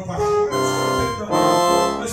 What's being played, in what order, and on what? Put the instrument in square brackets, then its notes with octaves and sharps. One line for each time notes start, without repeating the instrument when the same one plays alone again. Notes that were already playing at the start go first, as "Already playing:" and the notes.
[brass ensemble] G#4
[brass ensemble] G2 C3 [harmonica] F4 C6
[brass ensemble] D2 A2 D#3 [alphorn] F3 [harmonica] E5 A5 C6
[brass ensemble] C#2